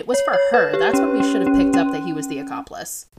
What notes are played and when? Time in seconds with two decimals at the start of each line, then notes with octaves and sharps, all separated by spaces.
0.14 C#5
0.33 C#5
0.54 B4
0.74 G4
0.93 C#4
1.20 C#4
1.47 C#4
1.74 C#4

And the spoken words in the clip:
It was for her. That's when we should have picked up that he was the accomplice.